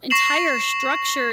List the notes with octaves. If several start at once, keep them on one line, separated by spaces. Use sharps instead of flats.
C#6 A#6 C7 E7 F#7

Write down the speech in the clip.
entire structure